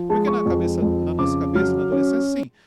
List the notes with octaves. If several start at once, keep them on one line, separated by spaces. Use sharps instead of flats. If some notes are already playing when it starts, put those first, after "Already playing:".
Already playing: F3
G#3 A5
C#6
F2
F2
C#3 D6
F#3 F6
C#4